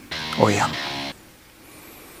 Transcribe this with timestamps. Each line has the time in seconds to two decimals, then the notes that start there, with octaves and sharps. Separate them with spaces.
0.12 D#2
0.73 C#2